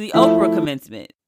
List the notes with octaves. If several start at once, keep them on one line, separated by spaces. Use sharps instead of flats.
F3 A3 E4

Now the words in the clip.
the Oprah commencement